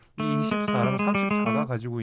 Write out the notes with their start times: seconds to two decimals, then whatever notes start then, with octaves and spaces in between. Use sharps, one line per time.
0.20 A3
0.51 G#3
0.68 G#3
0.83 G3
0.99 G#3
1.15 G3
1.31 G#3
1.46 A3